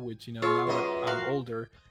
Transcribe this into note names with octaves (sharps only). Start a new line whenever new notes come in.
F4 G#4 C#5 F5 C6
F#2 B3 D#5
F#4 A#4 F5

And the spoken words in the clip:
Which you know, now that I'm older,